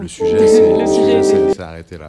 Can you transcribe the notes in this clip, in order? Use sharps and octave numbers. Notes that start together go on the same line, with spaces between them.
D3 G3 C4 D#4 A4
G4